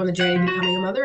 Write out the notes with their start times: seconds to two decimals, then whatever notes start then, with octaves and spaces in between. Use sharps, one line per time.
0.21 F#5
0.36 F3
0.48 F#4
0.63 A#5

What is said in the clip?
on the journey of becoming a mother